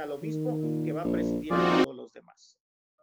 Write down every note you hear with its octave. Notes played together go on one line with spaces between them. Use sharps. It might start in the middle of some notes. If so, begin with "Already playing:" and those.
D#3
A#2
A#1
D#1 F3 C4 D#4 F4 F#4 G#4 D5